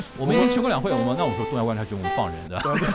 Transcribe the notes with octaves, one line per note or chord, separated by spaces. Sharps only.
B3
C4
A4
G4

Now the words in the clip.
我们一听全国两会，我们那我说东亚观察局我们放人对吧